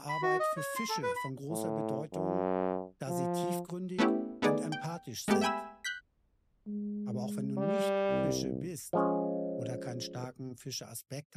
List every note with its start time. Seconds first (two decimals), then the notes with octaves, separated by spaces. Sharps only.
0.09 B5
0.23 F#4
0.40 D#5
0.57 C#5
0.76 C6
0.90 A4
1.03 B4
1.16 B5
1.50 A2
2.14 F#2
3.08 F3
3.99 A3 B3 C#4 E4 G4
4.42 A3 B3 D#4 G#4 D5
4.72 G5
5.28 G#3 A3 B3 G4
5.41 E5 G5 G#5 B5 E6
5.84 F#6 G6 B6
6.67 G#3
7.58 G3
8.10 C2
8.93 F3 G#3 C#4